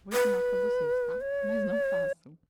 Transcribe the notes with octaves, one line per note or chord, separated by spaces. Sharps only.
B4
C#5